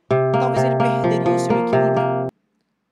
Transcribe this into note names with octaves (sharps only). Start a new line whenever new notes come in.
C3
A#3
C3
A#3
F3
F3
A#3
C3
A#3